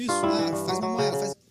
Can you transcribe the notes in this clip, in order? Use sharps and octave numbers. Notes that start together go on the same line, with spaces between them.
G2 F4
G3 E4
E3
G2
F#3
F#3
C#3
C#3